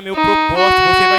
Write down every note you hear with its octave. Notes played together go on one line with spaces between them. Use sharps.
D#4
F#4